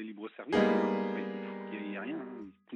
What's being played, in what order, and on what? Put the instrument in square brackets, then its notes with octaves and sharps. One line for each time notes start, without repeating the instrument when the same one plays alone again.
[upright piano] G3 G#3 A#3 B3 D#4 G#4